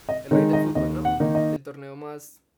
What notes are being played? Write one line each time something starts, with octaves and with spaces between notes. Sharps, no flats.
D#5
D#3 G#3 D#4 C#5
D#5
D#2 D#5
F#5
D#3 A#3 D#4
D#5